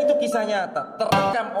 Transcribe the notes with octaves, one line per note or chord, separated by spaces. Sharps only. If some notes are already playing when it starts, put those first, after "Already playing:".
Already playing: D5
E6
E6
G3